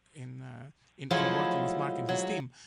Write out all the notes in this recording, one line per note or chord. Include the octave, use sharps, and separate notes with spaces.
F3 F#3 G#3 A3 E4 F4
F#3